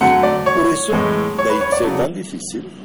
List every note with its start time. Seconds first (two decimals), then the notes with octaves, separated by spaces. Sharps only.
0.01 D3 F#3 A3 F#5
0.23 D5
0.46 C#5
0.92 A2 E3 G#3
1.39 C#5
1.50 B4
1.61 C#5
1.72 D5
1.84 C#3 F#3 A3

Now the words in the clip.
Por eso, de ahí que sea tan difícil,